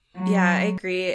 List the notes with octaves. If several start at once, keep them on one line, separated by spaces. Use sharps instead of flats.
F#3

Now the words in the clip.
yeah, I agree.